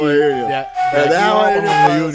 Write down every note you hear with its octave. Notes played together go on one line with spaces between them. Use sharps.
F#5
G5
F#5
G5
G#5